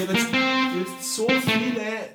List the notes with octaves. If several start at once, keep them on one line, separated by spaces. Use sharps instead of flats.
A#3
C4
C4
A3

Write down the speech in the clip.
habe jetzt, hab jetzt so viele